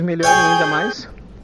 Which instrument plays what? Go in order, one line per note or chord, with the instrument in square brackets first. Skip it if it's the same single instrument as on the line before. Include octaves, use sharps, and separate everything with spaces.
[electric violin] G#4 G6 [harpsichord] C#5 G5 G#5